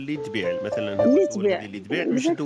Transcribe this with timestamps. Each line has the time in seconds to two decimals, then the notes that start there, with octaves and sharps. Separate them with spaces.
0.15 A4
0.44 C5
0.72 D5
0.99 D5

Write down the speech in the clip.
اللي تبيع مثلا هو اللي الدول اللي تبيع مش Exactement.